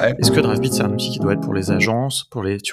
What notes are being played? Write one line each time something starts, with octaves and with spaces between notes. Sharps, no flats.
C2 A#2 G3
B2 G#3 C4
C#3 E3 G#3
D3 F3 G#3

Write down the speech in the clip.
est-ce que DriveBit c'est un outil qui doit être pour les agences pour les tu